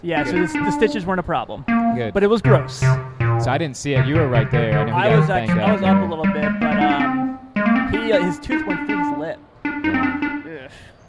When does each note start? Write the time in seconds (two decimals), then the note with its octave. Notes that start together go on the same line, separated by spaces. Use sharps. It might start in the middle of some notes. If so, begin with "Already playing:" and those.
0.17 D4
0.36 D#4
0.55 D4
1.68 A#3
2.45 C3
2.82 C3
3.20 A#2
3.96 C3
4.15 A#2
4.35 C3
4.53 D3
4.72 D3
5.10 D#3
5.48 F3
5.67 G3
5.86 G3
6.24 G3
6.42 G#3
6.61 A#3
6.72 G#3
6.81 D#4
6.90 D4
7.00 C4
7.56 G#3
7.66 A#3
7.76 C4
7.94 D4
8.13 D4
8.52 D#4
8.70 D4
8.89 D4
9.65 D4
9.84 D#4
9.94 C4
10.03 D4
10.22 D4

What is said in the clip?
Yeah, so this, the stitches weren't a problem, good. but it was gross. so I didn't see it. You were right there. I know he I got was actually I was up there. a little bit, but um, he uh, his tooth went through his lip. Damn, Ugh.